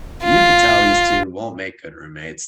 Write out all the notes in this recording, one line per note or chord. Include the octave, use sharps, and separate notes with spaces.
F4